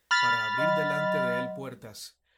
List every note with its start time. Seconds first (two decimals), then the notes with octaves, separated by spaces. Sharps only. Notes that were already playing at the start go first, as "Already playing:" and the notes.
0.11 B5 F6 A6
0.56 F#3 D#5 C6